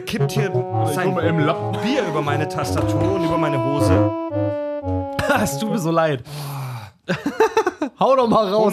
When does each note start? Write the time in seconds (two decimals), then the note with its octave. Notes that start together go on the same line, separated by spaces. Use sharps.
0.19 C#3 F#3
0.36 C#3
0.54 B2
0.71 A2
1.22 G#2 G#3
1.39 B2
1.57 A2
1.74 G#3
2.26 A2 F#3
2.67 F#2
2.77 G#2 E4
3.80 G#2
3.88 F#2
3.95 G#2
4.31 G#2 D4
4.83 F#2 C#4
5.35 G#2
5.52 C#3
5.69 E3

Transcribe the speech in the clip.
kippt hier guck sein mal im Lappen. Bier über meine Tastatur und über meine Hose. Es tut mir so leid. Hau doch mal Hol raus,